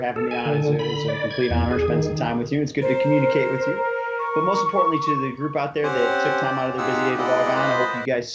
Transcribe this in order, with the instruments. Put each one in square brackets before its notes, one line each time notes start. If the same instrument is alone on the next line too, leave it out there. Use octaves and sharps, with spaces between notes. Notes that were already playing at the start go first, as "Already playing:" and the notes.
[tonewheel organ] A4
G#5
D3
B5
D5
G#6
E2
G#4
D#3
[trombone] A#4 [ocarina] C5
[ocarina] C#6
[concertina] C4 C#4 G4 C5 F#5
D5
D#4 F4 G4 G#4 F#5 E6
G#3 A#3 E4 D5 D#5 F#5
F4 B4 C5 D#5 B5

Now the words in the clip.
having me on. It's a, it's a complete honor spending some time with you. It's good to communicate with you. But most importantly, to the group out there that took time out of their busy day to log on, I hope you guys